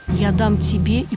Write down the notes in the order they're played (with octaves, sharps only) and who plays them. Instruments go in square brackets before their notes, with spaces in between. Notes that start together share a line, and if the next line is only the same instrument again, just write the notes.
[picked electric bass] E1 D#3 F#3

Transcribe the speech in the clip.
я дам тебе и